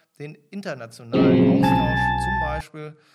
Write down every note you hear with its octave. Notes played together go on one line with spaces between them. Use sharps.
A#2 C#3 F3 F#3 G#3 C4
B1 G#5 A5 A6